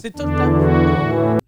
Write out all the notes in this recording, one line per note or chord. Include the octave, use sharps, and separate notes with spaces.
E2 D3 D4
F#4
A2 E3